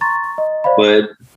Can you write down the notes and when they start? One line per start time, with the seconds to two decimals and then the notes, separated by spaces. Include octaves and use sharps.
0.01 A#5 C6 C#6 A6
0.38 D#5
0.64 C5 D5 F5 B5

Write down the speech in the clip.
But